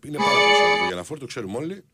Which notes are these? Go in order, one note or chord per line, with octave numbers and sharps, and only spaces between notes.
G#3 G#4 D5 B5 C#7